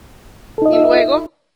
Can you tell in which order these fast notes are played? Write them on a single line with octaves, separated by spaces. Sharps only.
A4 D#4 D#5 F4 E5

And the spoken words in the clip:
Y luego